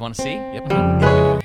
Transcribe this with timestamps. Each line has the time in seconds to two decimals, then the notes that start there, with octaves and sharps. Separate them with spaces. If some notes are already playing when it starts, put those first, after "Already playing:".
0.19 C4
0.70 F2 C#3 F3 G3
1.02 G#3 E4 G#4 B4 C#5